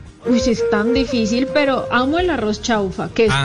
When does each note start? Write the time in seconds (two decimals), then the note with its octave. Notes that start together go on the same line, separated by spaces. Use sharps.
0.25 A#4
0.31 C5
0.57 A#4
0.78 A4
0.85 A#4
1.07 D5
1.11 C5